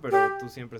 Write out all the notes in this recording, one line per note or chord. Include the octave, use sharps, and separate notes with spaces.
G4